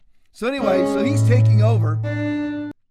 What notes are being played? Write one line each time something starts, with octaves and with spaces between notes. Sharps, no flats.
G#3 C#4
A2
D4